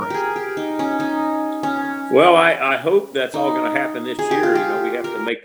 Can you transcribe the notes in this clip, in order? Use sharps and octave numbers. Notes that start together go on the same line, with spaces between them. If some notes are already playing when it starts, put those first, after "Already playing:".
Already playing: A#4
G4 G#4
G4
D#4
C#4
D#4
C#4
D#4
G#4
G4
F4
G4
A#4